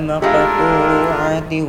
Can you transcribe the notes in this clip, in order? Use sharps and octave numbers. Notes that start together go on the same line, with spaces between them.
G#3 A3 D4 E4 F4 G4 A#4 F5